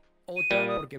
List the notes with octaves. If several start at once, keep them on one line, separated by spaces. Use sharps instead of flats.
D#7
A#2 G3
D#6